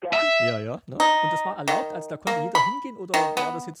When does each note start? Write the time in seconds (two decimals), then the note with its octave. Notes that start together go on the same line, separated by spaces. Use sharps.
0.13 E5
1.00 D#4
1.68 D#3
2.27 A#3
2.55 B5
3.14 D#3
3.37 B3